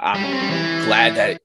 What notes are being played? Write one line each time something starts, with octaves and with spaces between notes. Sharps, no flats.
G3
C#4
C4
G3
E3